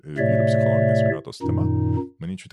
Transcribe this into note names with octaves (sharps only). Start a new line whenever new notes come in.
A2 C3 A3 C#5 D5 E5
F#2 A#2 D#3 D#4